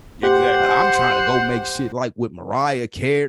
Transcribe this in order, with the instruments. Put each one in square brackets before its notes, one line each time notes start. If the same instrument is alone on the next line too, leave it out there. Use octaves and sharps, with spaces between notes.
[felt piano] G4 [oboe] C5 [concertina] F#5